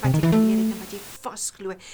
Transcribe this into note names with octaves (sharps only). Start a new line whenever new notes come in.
C3
D#3
E3
A3